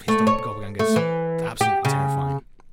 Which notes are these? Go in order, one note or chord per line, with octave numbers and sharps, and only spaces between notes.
A3
C#5
A3
E3
G4
C#3